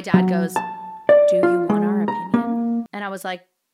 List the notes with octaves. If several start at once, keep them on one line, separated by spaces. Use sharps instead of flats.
F#3
A5
D5
F4
G#3
A#5
A#3